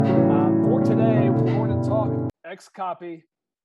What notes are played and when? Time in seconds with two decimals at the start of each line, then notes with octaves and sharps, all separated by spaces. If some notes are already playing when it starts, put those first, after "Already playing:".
Already playing: A2 C#3 G3
0.09 F#3 C#4
0.16 C#3 E3
0.29 D3
0.46 E4
0.63 A2 C#3 G3
0.81 B2 C#4
0.99 B2 D3
1.16 A2 C#3 E4
1.34 B2 D3
1.52 G3
1.70 G2
1.88 C#4
2.05 D3